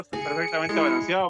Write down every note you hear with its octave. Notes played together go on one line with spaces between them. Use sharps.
G#4 C#7
G#3 E4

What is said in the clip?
está perfectamente balanceado.